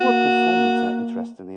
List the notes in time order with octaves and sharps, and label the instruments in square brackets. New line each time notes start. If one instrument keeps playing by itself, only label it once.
[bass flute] A#3 [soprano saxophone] F#4